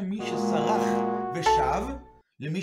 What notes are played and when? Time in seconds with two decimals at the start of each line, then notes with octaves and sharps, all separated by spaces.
0.20 A#2 G#3 F#4
1.46 B1 A4 A5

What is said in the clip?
מי שסרח ושב למי